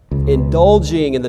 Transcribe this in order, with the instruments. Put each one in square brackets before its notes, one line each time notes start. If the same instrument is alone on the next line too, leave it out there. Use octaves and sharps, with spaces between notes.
[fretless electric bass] C#2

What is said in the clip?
indulging in the